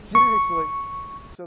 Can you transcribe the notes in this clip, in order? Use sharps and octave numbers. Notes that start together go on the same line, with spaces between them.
C#6